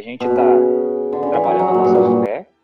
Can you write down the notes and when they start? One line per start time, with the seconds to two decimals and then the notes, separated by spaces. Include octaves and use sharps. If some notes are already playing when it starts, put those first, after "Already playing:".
0.20 B2
0.36 C#3
1.13 D3
1.23 C#3
1.33 E3
1.44 F#3
1.59 F#3
1.74 A#2
1.84 G2
1.95 A#2